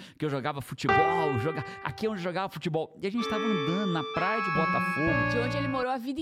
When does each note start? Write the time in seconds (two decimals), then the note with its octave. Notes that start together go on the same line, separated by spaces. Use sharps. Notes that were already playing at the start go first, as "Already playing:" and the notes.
0.89 G4
3.18 C#4 A4 D6
4.14 G#5 C#6 E6
4.55 F3 F#3
5.06 A#1 D4 C#5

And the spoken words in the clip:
que eu jogava futebol, joga, aqui é onde eu jogava futebol. E a gente estava andando na praia de Botafogo De onde ele morou a vida